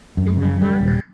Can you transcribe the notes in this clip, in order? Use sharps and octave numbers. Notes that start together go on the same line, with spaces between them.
F#2
C#3
G3
D#1